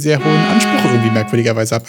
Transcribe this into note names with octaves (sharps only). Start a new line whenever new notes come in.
G#3 F#4